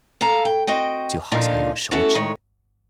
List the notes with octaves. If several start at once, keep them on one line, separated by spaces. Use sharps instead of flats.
A4 F5 G#5 A#5
G5
C4 F#4 D#5 G5
A#2 D3 F3 D4 D#4 F4
A3 B3 C#4 E4 F#4 A4
D2 A2 D#3 G#3 C#5